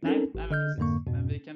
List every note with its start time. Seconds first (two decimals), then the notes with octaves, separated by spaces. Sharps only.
0.05 C4 C#4 D#4 A4 A#4
0.35 G#1
0.51 D3 D#5 F6 G6
0.78 F2 G#2 D3 A#3 C#6
1.07 F2 G#2 B2